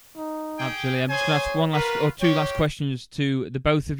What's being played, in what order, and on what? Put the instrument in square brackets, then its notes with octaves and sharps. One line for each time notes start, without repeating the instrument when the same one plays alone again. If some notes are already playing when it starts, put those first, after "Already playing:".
[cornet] D#4
[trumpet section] G4 G#4 G5
[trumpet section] G#4 C5 G#5 [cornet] C#5
[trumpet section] F4 F#4 B4 [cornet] A#4
[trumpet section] A#3 G4 G5 [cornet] C#5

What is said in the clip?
Absolutely. I'm just going to ask one last or two last questions to the both of